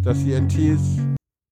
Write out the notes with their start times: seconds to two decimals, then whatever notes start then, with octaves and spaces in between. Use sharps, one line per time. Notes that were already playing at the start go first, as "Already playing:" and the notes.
Already playing: F#2
0.09 C#3 C#4
0.38 F#2 C#4
0.55 C#4
0.68 C#3 F#3
0.98 A#3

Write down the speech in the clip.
Dass die NTs